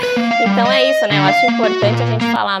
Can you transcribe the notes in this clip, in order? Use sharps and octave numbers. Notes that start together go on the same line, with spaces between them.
B4
A#3
F5
G3
D#5
D3
F5
A#3
F#4
A#2
A#3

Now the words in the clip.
então é isso, né? Eu acho importante a gente falar